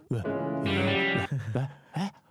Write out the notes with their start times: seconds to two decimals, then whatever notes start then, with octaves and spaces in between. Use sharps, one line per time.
0.24 C#3 E3 G#3 C#4 F4
0.68 G3
0.77 F#3
0.87 G3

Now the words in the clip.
Hvad, hvad, hvad, hvad, hvad,